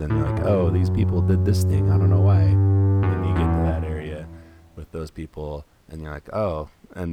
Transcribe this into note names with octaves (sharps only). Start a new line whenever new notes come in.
A2
A2
E2
F#2
G2
F#2
E2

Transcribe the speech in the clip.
then you're like, oh, these people did this thing. I don't know why. And then you get to that area with those people and you're like, oh, and